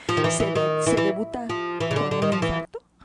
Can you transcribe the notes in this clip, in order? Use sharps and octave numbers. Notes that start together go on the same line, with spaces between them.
F3
D#3
E3
E3
D#3
E3
E3
F3
E3
C#3
D3
D3
D#3
F3
E3